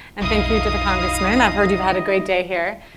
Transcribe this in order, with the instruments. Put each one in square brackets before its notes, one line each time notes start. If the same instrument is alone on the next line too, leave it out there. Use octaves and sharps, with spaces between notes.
[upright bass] B1 F2 [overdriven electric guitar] D#4 E4 [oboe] D#5 [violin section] F5 D#6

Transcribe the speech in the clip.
And thank you to the congressman. I've heard you've had a great day here